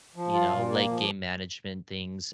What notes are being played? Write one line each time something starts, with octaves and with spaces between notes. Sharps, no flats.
F3
F4
A#2
A#3
F3